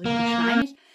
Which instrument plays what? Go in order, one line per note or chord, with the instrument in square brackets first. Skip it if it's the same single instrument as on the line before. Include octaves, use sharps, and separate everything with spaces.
[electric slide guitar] A#3